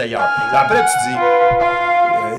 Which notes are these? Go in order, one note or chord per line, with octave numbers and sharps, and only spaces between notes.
G#5 F6
F#5
F4 B4
F4 F5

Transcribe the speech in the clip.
ailleurs. Après, tu dis euh,